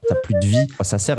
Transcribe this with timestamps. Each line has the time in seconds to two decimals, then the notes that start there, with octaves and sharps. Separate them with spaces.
0.04 A#4
0.12 C5
0.32 D5
0.53 D#5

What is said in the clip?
plus de vie, ça sert.